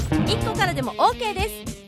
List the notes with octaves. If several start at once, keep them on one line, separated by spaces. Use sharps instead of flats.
D#3
G#2
A#2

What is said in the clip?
1個からでも OK で